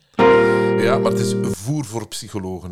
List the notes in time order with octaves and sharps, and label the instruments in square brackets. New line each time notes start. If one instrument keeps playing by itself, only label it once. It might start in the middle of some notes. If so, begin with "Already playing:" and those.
[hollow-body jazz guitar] A#2 G3 C4 F4 [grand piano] A#4